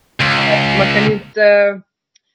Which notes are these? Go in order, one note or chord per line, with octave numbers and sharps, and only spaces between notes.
C#2